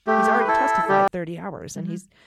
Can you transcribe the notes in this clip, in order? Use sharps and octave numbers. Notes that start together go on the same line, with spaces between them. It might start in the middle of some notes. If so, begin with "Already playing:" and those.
A3 G4
B4
E4 A4
G3 G4